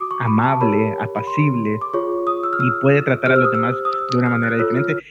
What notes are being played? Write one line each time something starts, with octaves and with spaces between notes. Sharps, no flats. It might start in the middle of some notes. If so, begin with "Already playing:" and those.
Already playing: F#4 D6 D#6
C#6
B5
A5
G4 A#4 C#5 B5
B5
C6
D6
F4 G#4 C#5 C#6
D#6
E6
F6
E6
G4 C5 F6
E6
D#6
E6
D#6
E6
D#6
F6
F#6
F4 A4 C#5 E6
F6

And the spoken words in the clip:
amable, apacible y puede tratar a los demás de una manera diferente.